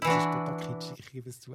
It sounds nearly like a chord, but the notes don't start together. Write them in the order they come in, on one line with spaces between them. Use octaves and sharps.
E4 E3 F#4 D4